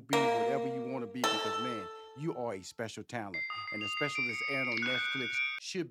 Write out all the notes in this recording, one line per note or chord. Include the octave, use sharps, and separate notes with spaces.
A#3
A4
C7
D#6
C7
F7
C7
D7
C#7
D7
F#6
G6
F#6
D7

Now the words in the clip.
be whatever you want to be because man, you are a special talent, and the special that's airing on Netflix should